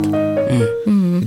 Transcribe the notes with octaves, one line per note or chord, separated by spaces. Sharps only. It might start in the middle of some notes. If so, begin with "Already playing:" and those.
Already playing: G#2 D#3
D#5
C#5
A#4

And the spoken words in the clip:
Mm. Mm.